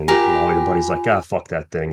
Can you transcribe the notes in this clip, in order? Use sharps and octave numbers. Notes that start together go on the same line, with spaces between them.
F4 G4 A#4 G#5